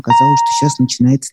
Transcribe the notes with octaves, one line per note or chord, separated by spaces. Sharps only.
A#5